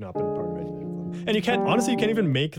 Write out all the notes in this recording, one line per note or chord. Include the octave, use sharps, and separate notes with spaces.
D3 G#3 G#4
F3
D3
F3
F3
F3
D#2 G3 G4
D#2
D3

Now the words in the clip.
not been part of any of them. And you can't honestly, you can't even make